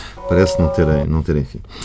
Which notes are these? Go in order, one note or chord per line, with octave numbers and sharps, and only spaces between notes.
F#3 B4 C#6
A#5
G3
A#3 C#4